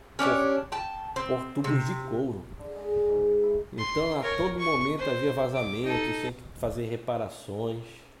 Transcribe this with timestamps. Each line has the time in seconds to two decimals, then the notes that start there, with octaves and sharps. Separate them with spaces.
0.19 C#4 D4 G4 C#5
0.72 G5 A5
1.16 C4
1.64 C3
2.59 D3
2.76 G#3
3.09 G#2
3.43 E4
3.78 C6
4.22 A#4 C#5
4.59 C#6
4.98 C5
5.55 D6
5.84 D#4 A4